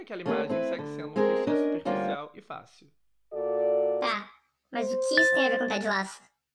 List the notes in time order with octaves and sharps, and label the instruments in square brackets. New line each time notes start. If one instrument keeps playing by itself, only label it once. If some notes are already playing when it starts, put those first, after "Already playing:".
[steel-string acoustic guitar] A3 A#3 C#4 F4 G4 B4
C4 E4 B4
D3
G#3 C4 G4 G#4 A#4
C#4 D4 A#4 D#5
D2 G3 A#3 C#4 F4 G5
[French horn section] A#2 F#4 A4 D5
[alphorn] C5
[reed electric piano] A6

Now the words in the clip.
aquela imagem segue sendo um clichê superficial e fácil. Tá, mas o que isso tem a ver com Ted Lasso?